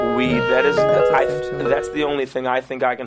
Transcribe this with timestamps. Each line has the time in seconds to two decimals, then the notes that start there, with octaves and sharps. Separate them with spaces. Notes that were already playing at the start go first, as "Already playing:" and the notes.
Already playing: G#4 D#5
0.34 A#4
0.77 G#4 D#5
0.89 D#5
0.99 B4
1.10 A#4
1.21 F#4
1.65 A#4